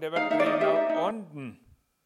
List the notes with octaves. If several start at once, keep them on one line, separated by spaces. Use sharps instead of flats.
D#4 F5
D#4 E5
D5
D#4 D#5
G4 E5
D#4
D#4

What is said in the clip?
det blir drevet av Ånden,